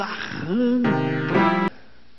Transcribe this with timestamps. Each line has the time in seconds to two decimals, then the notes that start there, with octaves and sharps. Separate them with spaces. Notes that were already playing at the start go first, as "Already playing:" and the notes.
0.84 C3 D#3
1.30 F3 G3 E4 G4